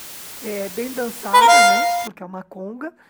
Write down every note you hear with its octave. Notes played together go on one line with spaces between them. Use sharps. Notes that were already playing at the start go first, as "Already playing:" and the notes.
B4
A#4
F5